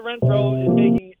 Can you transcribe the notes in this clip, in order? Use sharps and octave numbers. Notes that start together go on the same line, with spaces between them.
C3
F3 A#3 G4